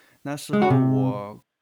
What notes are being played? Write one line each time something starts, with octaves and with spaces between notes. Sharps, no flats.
G#3
F#4
C3